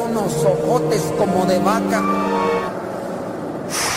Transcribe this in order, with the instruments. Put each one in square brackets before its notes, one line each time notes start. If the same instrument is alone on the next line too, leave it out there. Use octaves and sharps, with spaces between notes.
[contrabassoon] E2 [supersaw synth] D3 [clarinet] A#4
[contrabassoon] D#3 [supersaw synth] F3
[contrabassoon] G2 [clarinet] F5
[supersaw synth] A#4 D#5 A5 [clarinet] D6
[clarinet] C#6